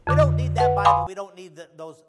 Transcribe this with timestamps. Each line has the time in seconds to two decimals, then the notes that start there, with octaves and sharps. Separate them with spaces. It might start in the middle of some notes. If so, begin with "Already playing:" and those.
0.07 F2 D3 D6
0.58 B4 F#5
0.85 F5 G#5 B5 C6 D6 D#6